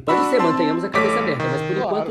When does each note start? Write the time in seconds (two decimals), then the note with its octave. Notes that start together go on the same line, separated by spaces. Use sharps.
0.08 D4 F#4 B5 E6
0.39 C4 A5 C6 E6
0.93 A1 A3 C#5 D6 B6
1.40 D#3